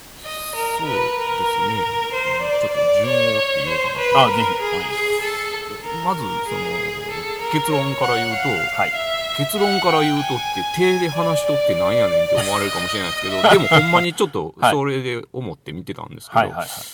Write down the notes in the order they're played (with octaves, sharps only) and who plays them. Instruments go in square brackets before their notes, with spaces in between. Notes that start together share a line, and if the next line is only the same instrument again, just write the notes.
[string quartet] D#5
A#4
B4
A#4
C5
D5
D5
C#5
C5
B4
A#4
G#4
G#4
A4
A#4
A#4
G#4
A4
A#4
C#5
F#5
F5
E5
F#5
G5
G#5
G#5
D5
D5
D5
D#5
E5
F5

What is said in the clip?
そうですね。もうちょっと順を追って言おうかな。あ、ぜひ、お願いします。まず、その、結論から言うと、はい。結論から言うとって、手で話しとってなんやねんって思われるかもしれないですけど、でもほんまにちょっとはいそれで思って見てたんですけど、はいはいはい。